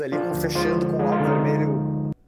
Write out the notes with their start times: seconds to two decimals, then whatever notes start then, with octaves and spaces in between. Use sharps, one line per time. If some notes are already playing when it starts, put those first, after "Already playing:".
0.12 F3 D4 F4
0.34 D2
0.55 F3 G#3 F4
0.76 D3
0.99 G#3 D#4
1.12 F4
1.20 D3
1.25 D#4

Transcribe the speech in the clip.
ali, com- fechando com o álbum vermelho